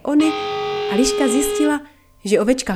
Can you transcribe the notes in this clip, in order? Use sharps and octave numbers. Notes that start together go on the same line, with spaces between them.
G#4 G5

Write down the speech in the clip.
oni a Liška zjistila, že ovečka